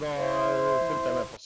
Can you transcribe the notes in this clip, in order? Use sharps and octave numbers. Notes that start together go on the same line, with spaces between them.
E4 C5